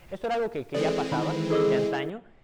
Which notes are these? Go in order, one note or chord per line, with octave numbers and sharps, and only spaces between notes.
E3 G#3 C4 A4 D5
D#3 B5
E4 G#4 A4 D#5 D6 E6